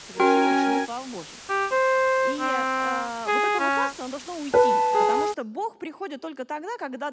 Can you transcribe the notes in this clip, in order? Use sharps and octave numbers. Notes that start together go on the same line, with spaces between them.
C#4 F#4 A#4 G5 G#5 F6
G4
C5
C4
G#4
C#4
B4 A5
G#4